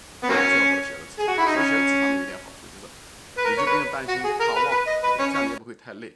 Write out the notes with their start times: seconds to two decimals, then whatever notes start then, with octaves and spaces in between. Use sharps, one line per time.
0.23 B3
0.29 F#3 A#3 C#4
1.19 G#4
1.28 F#4
1.38 E4
1.46 D#4
1.56 C#4
3.38 B4
3.45 A#4
3.58 C#5
3.67 B4
4.09 F#4
4.25 G#4
4.40 A#4
4.56 B4
4.72 B4
4.87 D#5
5.04 B4
5.19 C#4
5.35 C#4